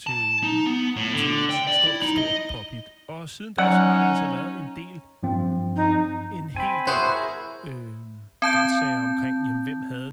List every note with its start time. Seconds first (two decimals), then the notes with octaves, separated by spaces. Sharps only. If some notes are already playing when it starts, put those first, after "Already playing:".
0.07 A5
0.43 D#4
0.67 B3
0.96 A2
1.13 D3
1.50 G5
1.67 D5
1.87 E4
2.02 D#4
2.18 D#5
3.58 F#3 C#4 D#4 D5 F#5
5.23 G2 F3 C4
5.76 D#4
6.56 C4 G#5 B5
6.87 E4 F#4 G#4 C5 F#5
7.12 G#4 A#4
8.42 C4 A5 G6